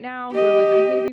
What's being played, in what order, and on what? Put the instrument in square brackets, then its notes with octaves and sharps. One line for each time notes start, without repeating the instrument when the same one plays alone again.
[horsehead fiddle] G4 D#5